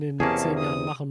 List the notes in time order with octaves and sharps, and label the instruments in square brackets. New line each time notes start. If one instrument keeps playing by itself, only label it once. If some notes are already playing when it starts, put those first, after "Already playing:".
[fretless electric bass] E2 C3 [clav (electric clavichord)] A#3 C#4 G#4 [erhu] A5
[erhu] D#6